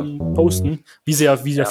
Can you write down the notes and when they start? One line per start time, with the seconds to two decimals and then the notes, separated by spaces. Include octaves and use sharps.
0.20 E2
0.33 F#2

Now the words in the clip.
ähm, posten, wie sehr, wie sehr ja.